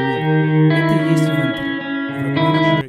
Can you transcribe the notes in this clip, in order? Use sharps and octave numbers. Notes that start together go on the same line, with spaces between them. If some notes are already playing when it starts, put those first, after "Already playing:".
Already playing: G4 A#4
D#3
D#3
D#3 E4
C#4
C#4
C#4
C#4
C#3
D#3 E4
E4
G#3